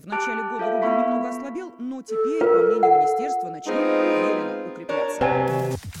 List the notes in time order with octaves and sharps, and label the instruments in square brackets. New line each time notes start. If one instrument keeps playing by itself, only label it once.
[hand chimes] G4 A5 D6 F6 F#6 D7
F4 A4 E5 F5
B3 E4 B5 C#6 B6
[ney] A4
[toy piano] F4 A#4 B4
F#5
[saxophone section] G#3 B3 C4 D#4 F4
[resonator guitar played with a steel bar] D4 A#4 C#5
[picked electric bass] C3 [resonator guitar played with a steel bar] F#3 G3 [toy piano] B4 G#5 A5